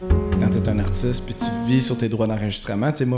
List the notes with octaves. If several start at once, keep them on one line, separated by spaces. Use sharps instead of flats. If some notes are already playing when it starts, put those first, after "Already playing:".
Already playing: F#3
E2 G#3
F#2
A#3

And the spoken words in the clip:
quand tu es un artiste, puis tu vis sur tes droits d'enregistrement, tu sais, moi,